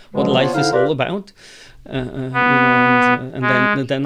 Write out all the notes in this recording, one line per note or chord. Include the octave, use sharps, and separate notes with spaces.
B2 D3 F3 F#3 G#3
F3 B3 F4 C#5
F2 D3 D#4 E4 F5
F4 G4 A#4 B4 D5
B3
G#3